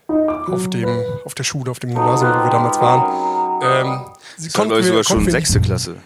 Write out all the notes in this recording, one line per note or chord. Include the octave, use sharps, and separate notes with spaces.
D#4
D6
F#3
B4
F#3 A3 B3 D#4
F4 G4 B4 C5
G#3 G4
F#3 C4 G#4
C#4 A#4
G3 B3 E4 D#5
F3
F#2 A#2